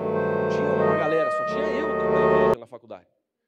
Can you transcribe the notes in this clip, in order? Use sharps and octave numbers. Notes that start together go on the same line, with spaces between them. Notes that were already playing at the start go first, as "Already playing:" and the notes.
Already playing: G2 D#3 F#3 A3
C5
D#5
D#2 D#3 F#3 A3
D#5